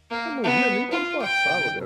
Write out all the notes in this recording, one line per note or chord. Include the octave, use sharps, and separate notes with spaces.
A#3
B3
F4
G5